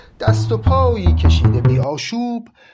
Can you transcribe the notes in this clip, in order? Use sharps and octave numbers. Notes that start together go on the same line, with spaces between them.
A2
F2
E2
E2
A2
C3